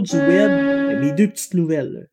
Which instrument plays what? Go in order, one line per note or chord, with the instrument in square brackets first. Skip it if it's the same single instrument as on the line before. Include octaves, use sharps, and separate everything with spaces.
[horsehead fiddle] C#4